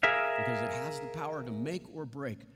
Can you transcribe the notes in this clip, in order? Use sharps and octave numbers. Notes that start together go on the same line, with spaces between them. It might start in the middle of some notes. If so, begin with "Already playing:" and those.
G#4 A#4 E5 F5